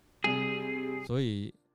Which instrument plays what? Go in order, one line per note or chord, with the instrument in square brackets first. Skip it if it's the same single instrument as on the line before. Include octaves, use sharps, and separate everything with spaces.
[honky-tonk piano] C3 G3 [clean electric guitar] G#4